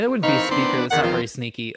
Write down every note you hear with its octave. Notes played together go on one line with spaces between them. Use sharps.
D#3 E3 C4 D#4 F5 B5 C#6
B3 D4 C6
E2 D#3 F#5
F3 C4 F4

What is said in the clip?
There wouldn't be a speaker. That's not very sneaky.